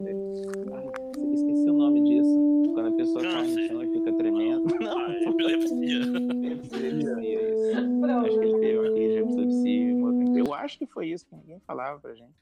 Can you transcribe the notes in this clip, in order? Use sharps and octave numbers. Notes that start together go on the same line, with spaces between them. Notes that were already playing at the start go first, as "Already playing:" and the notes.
Already playing: G3
C4
D4
E4
E4
E4
F4
E4
B3
A#3
A3
B3
A3
B3